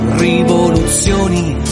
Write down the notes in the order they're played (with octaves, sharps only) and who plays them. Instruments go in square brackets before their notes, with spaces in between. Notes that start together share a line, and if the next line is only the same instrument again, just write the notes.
[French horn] B3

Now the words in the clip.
rivoluzioni,